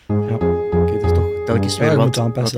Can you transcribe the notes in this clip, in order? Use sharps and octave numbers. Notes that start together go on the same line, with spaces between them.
G#2 G#4
F2 G#4
F2 G#4
F2 G#4
G2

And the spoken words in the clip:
Ja. Oké, dat is toch telkens weer je wat, aanpassen.